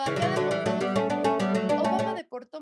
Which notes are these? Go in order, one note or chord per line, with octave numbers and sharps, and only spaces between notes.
C#3 E3
F#3
C#3 E3
D3 F#3
E3 G3
F#3 A3
G3 B3
A3 C#4
B3 D4
A3 C#4
G3 B3
F#3 A3
B3 D4
A3 C#4
A3 C#4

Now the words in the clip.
a que ha deportado gente, Obama deportó